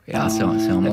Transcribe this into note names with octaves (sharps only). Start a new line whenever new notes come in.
A2